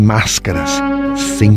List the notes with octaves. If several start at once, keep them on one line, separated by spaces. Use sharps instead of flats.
C#4